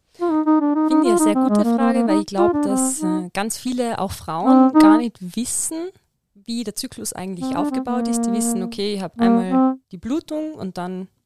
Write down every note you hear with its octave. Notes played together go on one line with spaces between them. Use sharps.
F4
D#4
D#4
D4
D#4
D#4
F4
D#4
C4
G#3
A#3
A#3
A#3
D#4
F4
D4
C4
D#4
C4
D#4
C4
D4
C4
A#3
A#3
C4